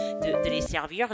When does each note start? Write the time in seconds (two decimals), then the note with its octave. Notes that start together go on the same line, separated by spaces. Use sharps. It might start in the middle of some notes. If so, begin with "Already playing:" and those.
Already playing: G#3 D4 D5 E5
0.20 D#3 D#5
0.33 C5 D5
0.47 B3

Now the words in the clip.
de, les servir.